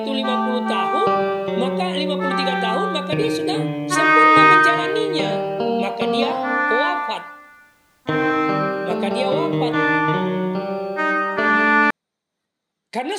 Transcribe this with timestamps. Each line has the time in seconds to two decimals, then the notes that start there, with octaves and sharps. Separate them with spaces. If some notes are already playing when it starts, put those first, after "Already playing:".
Already playing: A3
0.24 G4
0.66 G4
1.07 G3
1.48 F#3
2.20 A4
2.31 G4
3.13 D#3
3.54 D3
3.91 F#4
3.96 D#4
4.37 D#3
4.78 D#3
5.19 G3
5.60 A#3
6.01 A#3
6.22 C4
6.43 D4
8.08 D#3 C4
8.49 G3
8.90 A3
9.11 G3
9.32 D#3
9.53 D#3
9.73 D#3 D4
10.08 D#3
10.14 F#3
10.55 G3
10.97 D#4
11.38 A3 D4